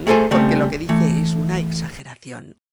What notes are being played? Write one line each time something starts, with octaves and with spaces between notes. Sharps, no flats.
A3 G#4 A4 B4 C5 G#5
C#3 G3 A3 C4
E3 A3